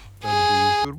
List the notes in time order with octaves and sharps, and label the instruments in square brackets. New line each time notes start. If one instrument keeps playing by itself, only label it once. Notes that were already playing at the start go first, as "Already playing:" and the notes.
[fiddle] G#4